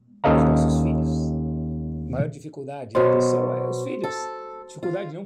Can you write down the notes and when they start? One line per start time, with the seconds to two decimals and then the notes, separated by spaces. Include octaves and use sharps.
0.24 D#2 C#4 A4 D#5 F5 A#5
2.95 B2 F#3 F#4 C5 C6
4.04 A4
4.83 F4